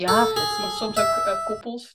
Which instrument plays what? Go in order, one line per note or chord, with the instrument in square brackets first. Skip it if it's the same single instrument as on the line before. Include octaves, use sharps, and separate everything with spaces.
[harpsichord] A4
G#4
E5